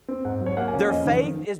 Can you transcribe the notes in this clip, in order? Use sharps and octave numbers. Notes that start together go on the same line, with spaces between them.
C4
G#2 F#5
F#3
C#5
A#3 F#5
G#5
C#4
G#5
F2 D#5
D#3
F#3